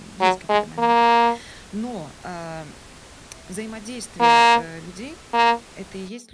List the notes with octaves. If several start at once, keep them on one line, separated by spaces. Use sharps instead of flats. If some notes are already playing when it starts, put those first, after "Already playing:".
F#3
G#3
A#3
A#3
A#3